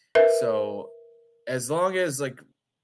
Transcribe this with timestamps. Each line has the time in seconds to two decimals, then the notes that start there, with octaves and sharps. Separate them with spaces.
0.15 A#4 B4 E5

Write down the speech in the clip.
So as long as like